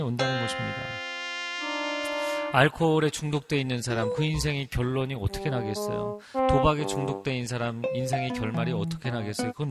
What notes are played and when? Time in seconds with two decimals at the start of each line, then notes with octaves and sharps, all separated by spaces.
0.19 C4 F4
1.59 D4 D#4 D5
3.90 F4
4.02 B4
4.17 A#4
4.34 B1
5.29 G3
5.75 G#3
6.35 C4
6.79 G2
7.84 C5
8.13 F5
8.30 B3
8.54 E3
9.05 A#2
9.39 B3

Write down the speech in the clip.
온다는 것입니다. 알코올에 중독돼 있는 사람, 그 인생의 결론이 어떻게 나겠어요? 도박에 중독돼 있는 사람, 인생의 결말이 어떻게 나겠어요? 그건